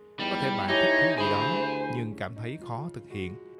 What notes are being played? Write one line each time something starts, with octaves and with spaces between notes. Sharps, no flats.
E2 G3
E3 D#4 E4 G4 C#5 G#5
D2 G#4 C5 G#5 B5